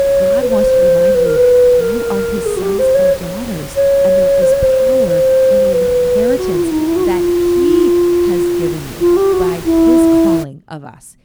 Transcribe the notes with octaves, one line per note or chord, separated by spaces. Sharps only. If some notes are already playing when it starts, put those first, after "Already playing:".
Already playing: C#5
B4
C5
B4
A#4
B4
A#4
G#4
F#4
G4
C5
C#5
C#5
C5
C#5
C5
C5
B4
F#4
F4
E4
D#4
E4
F#4
F4
F4
G4
F#4
E4